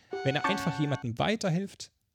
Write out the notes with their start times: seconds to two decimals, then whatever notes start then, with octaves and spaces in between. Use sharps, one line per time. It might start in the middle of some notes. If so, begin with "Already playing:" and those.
0.13 G4 F#5
0.44 C#4 A5 C#6 D6 G6 A6 C#7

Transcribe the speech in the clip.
Wenn er einfach jemandem weiterhilft,